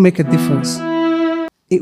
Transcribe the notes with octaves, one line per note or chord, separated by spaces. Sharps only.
E3 B3 E4
E4